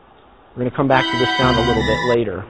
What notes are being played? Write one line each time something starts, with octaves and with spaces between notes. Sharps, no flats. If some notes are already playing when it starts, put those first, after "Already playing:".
E4 F#5 B5 G6
C#2 C3 B3 F4
E3 A6 A#6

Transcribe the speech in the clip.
We're going to come back to this sound a little bit later.